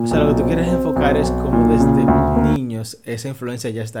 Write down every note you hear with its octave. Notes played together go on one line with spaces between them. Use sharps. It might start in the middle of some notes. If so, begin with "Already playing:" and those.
Already playing: A#2
B1
C4
C4
B1
B1
A#2
C#3
D2
A#3